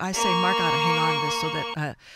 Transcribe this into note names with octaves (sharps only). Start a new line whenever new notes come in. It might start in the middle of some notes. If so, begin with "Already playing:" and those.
A#3 C#6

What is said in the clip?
I say Mark ought to hang on to this so that uh,